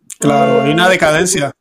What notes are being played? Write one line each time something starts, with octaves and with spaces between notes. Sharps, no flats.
A3 F5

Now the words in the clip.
Claro, hay una decadencia.